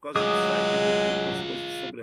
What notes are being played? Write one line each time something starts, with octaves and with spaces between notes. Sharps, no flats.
F#3 G#3 F4 G#4 D6 D#6